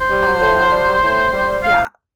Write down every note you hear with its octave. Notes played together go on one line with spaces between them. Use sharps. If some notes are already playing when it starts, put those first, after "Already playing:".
Already playing: C5
G3
A2
G3
A2
G3
A2 F5